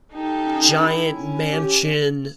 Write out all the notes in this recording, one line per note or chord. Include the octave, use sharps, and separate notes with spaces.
D#4 G4 A4
C#4
E4
C#4
G4